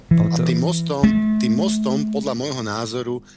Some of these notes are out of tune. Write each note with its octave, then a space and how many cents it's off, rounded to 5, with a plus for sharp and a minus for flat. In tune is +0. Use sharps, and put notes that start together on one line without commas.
E3 +20
A3 -40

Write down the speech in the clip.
Ale, ale to... A tým mostom, tým mostom, podľa môjho názoru,